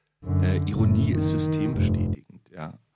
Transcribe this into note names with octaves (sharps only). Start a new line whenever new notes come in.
F#2 D3
F#1 A2
D#3
F1 G2